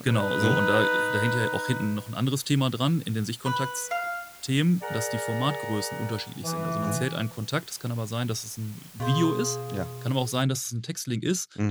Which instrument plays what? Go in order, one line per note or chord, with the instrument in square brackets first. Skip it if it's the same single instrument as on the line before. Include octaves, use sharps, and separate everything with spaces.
[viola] D#4 B4
[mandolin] B4
F5
[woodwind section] G#4 A#4 D5 F#5 A#5
E3
[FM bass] B2 [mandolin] F4 C5 [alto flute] G#4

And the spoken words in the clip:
Genau, so. Mhm. Und da, da hängt ja auch hinten noch ein anderes Thema dran in den Sichtkontaktsthemen, dass die Formatgrößen unterschiedlich sind. Also man Mhm. zählt einen Kontakt, es kann aber sein, dass es ein Video ist, Ja. kann aber auch sein, dass es ein Textlink ist, Mhm.